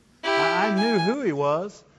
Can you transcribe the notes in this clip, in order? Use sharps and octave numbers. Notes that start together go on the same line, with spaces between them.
E4 G4
G#5